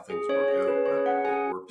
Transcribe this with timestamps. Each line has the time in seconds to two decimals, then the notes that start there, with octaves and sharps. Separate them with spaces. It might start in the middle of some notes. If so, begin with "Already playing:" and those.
0.10 G#4
0.29 C#4 C#5
0.48 G#4 C#5
0.67 C#4 B4
0.86 G#4 C#5
1.06 C#4 F#5
1.24 G#4 G#5